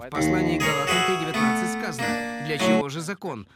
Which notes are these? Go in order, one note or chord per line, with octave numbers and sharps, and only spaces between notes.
D#2
G#4 A#4 C#5
F#4 G#4 B4 E5
A3 B3
A#3 D4
A2 F#3